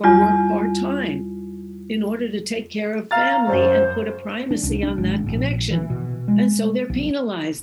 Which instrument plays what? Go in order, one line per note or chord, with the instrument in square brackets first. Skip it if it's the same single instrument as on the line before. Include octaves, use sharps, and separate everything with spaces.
[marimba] E2 G3 F4
[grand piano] F5 F6 A6 [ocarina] A#5
[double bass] F#2 [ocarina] C5
[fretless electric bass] D4
C2
D4
G#1
A#1
E3
B2
G#3
B1